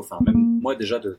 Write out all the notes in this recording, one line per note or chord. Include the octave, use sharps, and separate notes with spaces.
B3
A3
A#3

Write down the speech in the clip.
Enfin même moi déjà